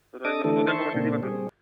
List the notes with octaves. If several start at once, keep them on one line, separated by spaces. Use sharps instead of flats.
D4 A4 D#5 D6 D#6
D3 E3 A3 D4 A4
C5 E5 A5 C6 C#6
A#2 C#3 A#3 C4 D4
G3 C4 G#4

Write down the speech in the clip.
pero ahí no, no tengo participación.